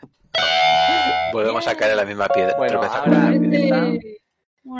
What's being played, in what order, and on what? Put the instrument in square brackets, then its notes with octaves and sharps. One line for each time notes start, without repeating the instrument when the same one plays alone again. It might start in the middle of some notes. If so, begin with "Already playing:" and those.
[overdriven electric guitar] E5 F#5
[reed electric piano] C#5 F5
F3 A#3 D4 D#4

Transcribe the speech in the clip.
No. Volvemos a caer en la misma piedra. Bueno, ahora piedra. Este, un